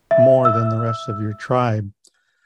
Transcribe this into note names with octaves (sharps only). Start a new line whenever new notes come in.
E5
E6